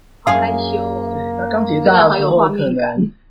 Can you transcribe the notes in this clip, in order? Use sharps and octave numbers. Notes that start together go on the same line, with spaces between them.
F#2 A#3 G#4 F5